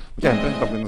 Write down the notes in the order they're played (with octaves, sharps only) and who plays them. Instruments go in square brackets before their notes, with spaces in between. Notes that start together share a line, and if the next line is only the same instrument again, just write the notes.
[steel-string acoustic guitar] A2 E3 D4 [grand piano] G#3 C4 [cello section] A3 [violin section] D#5 G#5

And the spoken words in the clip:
muchas empresas están pudiendo